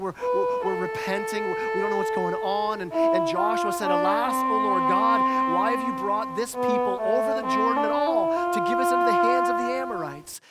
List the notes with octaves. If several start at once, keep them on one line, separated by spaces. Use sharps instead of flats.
B4
A4
E4
F4
D4
C4
B3
A3
C4
D4
E4
F4